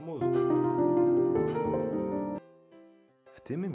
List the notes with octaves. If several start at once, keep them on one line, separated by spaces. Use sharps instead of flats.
C3 F4
G4
C3 D#4
F4
F3 D4
F4
C3
G4
D#2 A4
A#4
D#2
C5
G3 D#4
D4